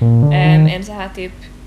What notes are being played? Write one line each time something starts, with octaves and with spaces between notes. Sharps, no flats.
A#2
D3
D#3